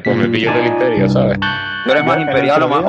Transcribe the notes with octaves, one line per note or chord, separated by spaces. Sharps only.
A#2 B6
D#4 F4 D5 G#5 A5
C2 G2
A5 C#6 F#6 G6 A6
F#5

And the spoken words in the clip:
pues me pillo del imperio, ¿sabes? ¿Tú eres más imperial o más, día-